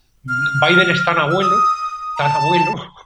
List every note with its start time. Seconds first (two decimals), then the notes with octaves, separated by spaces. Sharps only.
0.29 F6
1.31 E6
1.41 D#6
2.16 A#5
2.20 A5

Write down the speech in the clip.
Biden es tan abuelo, tan abuelo